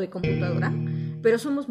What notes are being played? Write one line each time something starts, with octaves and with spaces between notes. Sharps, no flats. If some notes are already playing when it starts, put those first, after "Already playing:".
A#2 D#3